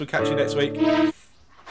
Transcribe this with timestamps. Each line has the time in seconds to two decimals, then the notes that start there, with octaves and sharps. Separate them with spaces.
0.19 A2 D3
0.75 D#4 E4